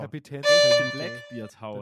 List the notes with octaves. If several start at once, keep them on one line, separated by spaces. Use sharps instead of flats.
D5